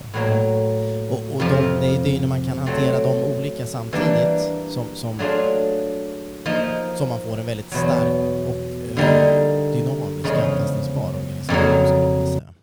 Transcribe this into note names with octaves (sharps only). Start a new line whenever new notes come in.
A2 F#3 A#3
F2 C3 F3
F#3 A3 C4
E3 G3 A#3 D4
F#3 A3 D4 F4 G#4
F3 A#3 D#4
E2 B2 F#3
D3 G3 A#3 D#4
E2 C#3 F3 G#3
F2 C#3 F#3 A#3 C#4